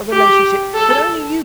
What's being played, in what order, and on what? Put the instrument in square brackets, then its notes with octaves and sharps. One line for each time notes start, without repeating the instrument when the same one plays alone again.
[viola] G4
A4